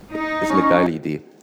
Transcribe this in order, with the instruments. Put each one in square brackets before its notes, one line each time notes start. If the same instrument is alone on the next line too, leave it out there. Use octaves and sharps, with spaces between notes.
[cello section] D#4
[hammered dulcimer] C#4 D#5 C#6